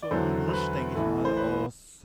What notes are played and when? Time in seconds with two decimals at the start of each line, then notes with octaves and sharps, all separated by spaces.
0.02 D5
0.11 E2 D3 F#3 A4 C5
0.49 C5
0.53 B4
0.95 A1 A2 E3 A4
1.25 C5
1.37 B4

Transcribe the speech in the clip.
so ein Misch, denke ich mal, aus